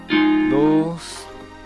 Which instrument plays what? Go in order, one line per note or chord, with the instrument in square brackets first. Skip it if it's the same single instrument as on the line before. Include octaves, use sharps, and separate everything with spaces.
[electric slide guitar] G#3 D#4 F4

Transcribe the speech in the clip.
2,